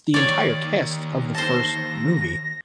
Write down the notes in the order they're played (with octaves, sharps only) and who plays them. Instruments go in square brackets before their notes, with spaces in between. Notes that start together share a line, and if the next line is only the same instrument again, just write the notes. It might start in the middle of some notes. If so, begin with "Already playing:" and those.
[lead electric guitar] D#2 D#3 [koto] C#5 D5
[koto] C5 A5 [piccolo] A#6